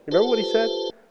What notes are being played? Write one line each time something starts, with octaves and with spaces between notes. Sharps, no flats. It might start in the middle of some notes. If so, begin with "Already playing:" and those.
F4 G4 A4 B4 C5 A5